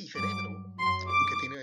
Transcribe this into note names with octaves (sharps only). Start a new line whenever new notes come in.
G2 F#3 D6
F#2 F#3 C6
D6